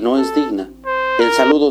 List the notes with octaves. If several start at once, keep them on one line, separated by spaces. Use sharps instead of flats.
A4
C5
A#4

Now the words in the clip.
no es digna, el saludo